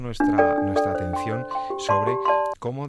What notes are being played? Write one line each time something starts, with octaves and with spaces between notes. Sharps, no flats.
D4
A4 D5 G5
D4
A4 D5 G5
C5
G5 C6
C5
G5 C6
G4
D5 A5 C6
G4
D5 A5 C6